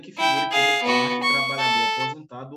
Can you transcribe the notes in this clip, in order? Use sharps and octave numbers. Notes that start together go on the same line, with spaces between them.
E4 G5
G#4 F5
B3 F#4
C#6
A4